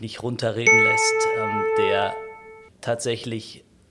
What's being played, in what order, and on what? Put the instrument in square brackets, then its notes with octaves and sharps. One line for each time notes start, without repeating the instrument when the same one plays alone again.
[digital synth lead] A4 [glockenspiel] C#7